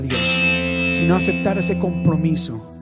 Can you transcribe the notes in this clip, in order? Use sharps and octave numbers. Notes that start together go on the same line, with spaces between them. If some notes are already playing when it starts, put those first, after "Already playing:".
F2 C4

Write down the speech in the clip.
Dios, sino aceptar ese compromiso